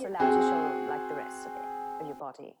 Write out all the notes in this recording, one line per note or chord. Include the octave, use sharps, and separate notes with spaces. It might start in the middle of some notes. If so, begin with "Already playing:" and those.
C4 F#4 G#4